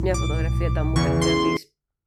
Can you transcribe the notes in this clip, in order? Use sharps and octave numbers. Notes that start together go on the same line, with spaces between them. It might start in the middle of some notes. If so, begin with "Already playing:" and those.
Already playing: B1 A2 E3
D6
E2 C#3 E3 C#6
C6